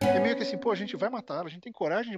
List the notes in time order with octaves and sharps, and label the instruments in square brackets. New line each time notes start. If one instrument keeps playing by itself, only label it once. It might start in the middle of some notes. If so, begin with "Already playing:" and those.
[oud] B3 C#4